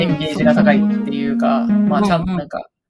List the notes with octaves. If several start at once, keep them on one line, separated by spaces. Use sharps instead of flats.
C#4
A#3
G#3
G#3
A#3
G#3
F#3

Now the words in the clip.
エンゲージが高いっていうか、まあちゃんとうんうんなんか、